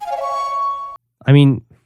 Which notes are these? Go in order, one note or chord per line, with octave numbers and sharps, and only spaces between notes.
G#5
F5
C#5
E5
C#6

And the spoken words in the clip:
I mean,